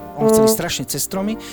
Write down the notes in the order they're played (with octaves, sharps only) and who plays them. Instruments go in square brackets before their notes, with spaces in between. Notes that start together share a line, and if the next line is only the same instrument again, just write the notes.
[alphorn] A3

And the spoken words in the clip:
On chceli strašne cez stromy